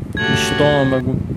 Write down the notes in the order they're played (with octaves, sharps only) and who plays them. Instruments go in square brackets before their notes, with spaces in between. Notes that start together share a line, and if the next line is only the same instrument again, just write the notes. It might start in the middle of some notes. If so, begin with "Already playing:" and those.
[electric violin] A3 F#6 [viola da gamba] C#4 F#4 G4 [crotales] G#6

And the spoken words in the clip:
estômago,